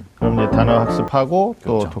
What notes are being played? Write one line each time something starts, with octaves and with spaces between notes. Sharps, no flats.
A#1 D4
C4 E4 G4 B4 D5
A1 C4 C#4 G#5
G#4 A#4 C#5 D#5 G5
F3 D4 A4 D#5